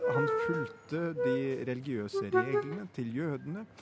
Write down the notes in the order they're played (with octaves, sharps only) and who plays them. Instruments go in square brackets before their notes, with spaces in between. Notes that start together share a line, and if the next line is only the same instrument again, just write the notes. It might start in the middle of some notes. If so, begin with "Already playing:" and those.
[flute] B4
A#4
A4
A#4
B4
G4
F#4
G#4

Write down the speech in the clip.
Han fulgte de religiøse reglene til jødene.